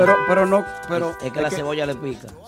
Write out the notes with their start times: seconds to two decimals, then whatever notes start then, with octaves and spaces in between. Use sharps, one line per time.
0.06 G4 B4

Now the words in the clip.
Pero, pero no, pero. es que la cebolla le pica.